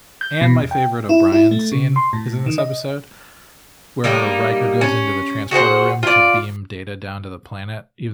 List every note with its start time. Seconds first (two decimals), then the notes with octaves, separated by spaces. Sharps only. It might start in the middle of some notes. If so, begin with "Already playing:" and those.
0.21 G6
0.41 B2
0.55 E2
0.71 G5
1.09 E4
1.32 E4
1.51 A3
1.72 C#3
1.96 C6
2.13 A2
2.46 D#3
2.58 D#5
4.04 G3 A#3 D#4
4.81 C#4
5.51 F#4 G#4 C5 F#5
6.03 F4 D5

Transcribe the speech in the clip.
And my favorite O'Brien scene is in this episode where Riker goes into the transporter room to beam data down to the planet, even